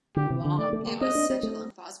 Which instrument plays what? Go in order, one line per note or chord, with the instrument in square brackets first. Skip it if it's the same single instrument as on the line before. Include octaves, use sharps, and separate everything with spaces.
[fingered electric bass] D3 [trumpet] G4
[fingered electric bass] C3
D3
[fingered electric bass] A3 [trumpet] D5
[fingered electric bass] A3
A#3
[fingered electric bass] C4 [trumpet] D#5
[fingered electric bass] D4
C4
A3